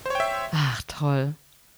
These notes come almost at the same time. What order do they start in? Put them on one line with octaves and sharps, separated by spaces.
C5 C#5 G5 E5